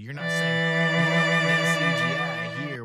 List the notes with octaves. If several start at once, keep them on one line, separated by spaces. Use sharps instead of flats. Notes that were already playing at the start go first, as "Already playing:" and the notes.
E3 D5